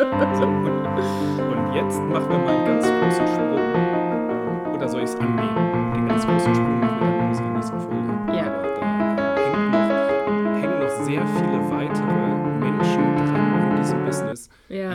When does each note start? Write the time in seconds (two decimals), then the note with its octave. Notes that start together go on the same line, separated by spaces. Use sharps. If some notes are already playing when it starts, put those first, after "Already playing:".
Already playing: C4
0.12 G2
0.30 G3
0.49 D3
0.67 C4
0.85 G2
1.02 G3
1.20 D3
1.39 C4
1.57 G2
1.75 G3
1.94 D3
2.11 C4
2.30 F3
2.48 D#4
2.67 A#3
2.83 F#4
3.02 F3
3.20 D#4
3.39 A#3
3.57 F#4
3.74 F3
3.93 D#4
4.11 A#3
4.29 F#4
4.47 F3
4.65 D#4
4.83 A#3
5.01 F#4
5.20 A#2
5.38 A3
5.56 F3
5.73 A#2
5.92 A#2
6.10 A3
6.28 F3
6.46 A#2
6.65 A#2
6.82 A3
7.01 F3
7.19 A#2
7.37 A#2
7.55 A3
7.73 F3
7.91 A#2
8.09 G#3
8.28 E4
8.46 C#4
8.64 G#4
8.82 G#3
9.00 E4
9.18 C#4
9.37 G#4
9.54 G#3
9.73 E4
9.90 C#4
10.09 G#4
10.27 G#3
10.45 E4
10.63 C#4
10.81 G#4
10.99 D3
11.17 G#3
11.36 F3
11.53 D3
11.71 D3
11.90 G#3
12.08 F3
12.26 D3
12.44 D3
12.62 G#3
12.80 F3
12.98 D3
13.16 D3
13.35 G#3
13.53 F3
13.71 D3
13.89 F#3
14.07 C#4